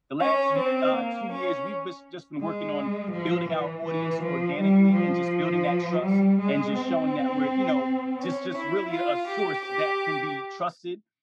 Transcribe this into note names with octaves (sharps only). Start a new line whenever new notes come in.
C#4
C4
A#3
C#4
G#3
F3
E3
E3
F3
G3
F3
G3
G#3
C4
C#4
E4
F4
G4
G4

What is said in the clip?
The last uh, two years, we've just been working on building our audience organically and just building that trust and just showing that we're, you know, just just really a, a source that can be trusted